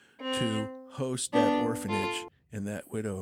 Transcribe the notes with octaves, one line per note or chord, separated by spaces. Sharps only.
C4
B3 D4
F4 A4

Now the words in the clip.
to host that orphanage and that widow.